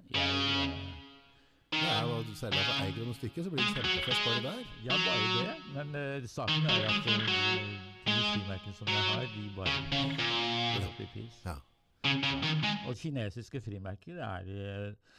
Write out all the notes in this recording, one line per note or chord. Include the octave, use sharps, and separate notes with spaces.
C#3
D#3
C#3
G#3
F#3
G#3
F#3
D#3
F#3
G#3
G#3
F#3
G#3
F#3
C#3
C#3
A#2
C#3
C#3
D#3
G#3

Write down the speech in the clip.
Jeg, uh, Det er jo Selger selge for ei krone stykket, så blir det en kjempefest bare der. Ja, bare det. Men uh, saken er at uh, de, de frimerkene som jeg har, de bare ups, går Ja. opp i pris. Ja. Ja. Og kinesiske frimerker er